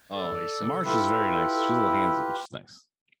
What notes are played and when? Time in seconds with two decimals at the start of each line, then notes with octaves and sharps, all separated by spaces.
0.15 A4 D5
0.85 E4 F4 G4 B4